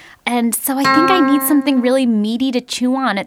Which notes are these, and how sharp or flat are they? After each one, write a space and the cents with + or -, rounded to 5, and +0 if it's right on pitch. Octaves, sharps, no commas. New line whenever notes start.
C4 +40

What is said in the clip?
And so I think I need something really meaty to chew on.